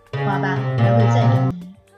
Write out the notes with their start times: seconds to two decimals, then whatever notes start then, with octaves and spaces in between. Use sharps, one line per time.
0.13 C#3
0.56 C3
0.78 A#2
1.00 A#2
1.21 C3